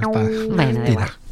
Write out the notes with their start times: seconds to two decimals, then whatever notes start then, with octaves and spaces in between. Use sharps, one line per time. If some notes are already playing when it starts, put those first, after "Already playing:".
0.02 A3